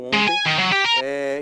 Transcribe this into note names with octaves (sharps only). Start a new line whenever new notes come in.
G#3
G#5
D#3
F#3
G4
A#4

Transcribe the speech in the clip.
ontem. É,